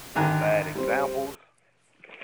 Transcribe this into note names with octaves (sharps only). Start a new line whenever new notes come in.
G#1 D3 D#3 G#5 A#5 F#6
G3 C4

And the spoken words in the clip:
the bad examples,